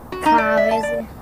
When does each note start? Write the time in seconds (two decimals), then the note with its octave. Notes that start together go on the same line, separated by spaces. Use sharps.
0.12 F#4
0.25 D#4
0.38 D5
0.57 E5
0.71 A5
0.83 D5